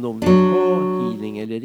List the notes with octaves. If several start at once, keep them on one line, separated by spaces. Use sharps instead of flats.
F#3 D4